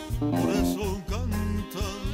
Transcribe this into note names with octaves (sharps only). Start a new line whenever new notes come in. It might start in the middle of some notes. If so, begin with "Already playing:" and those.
D3
F2
E2
F2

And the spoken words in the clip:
por eso canta,